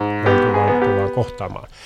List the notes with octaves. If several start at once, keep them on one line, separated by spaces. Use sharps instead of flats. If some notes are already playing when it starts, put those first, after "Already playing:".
Already playing: G#2
B3 G4
G#4
B3
G4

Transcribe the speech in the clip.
näin tullaan, tullaan kohtaamaan.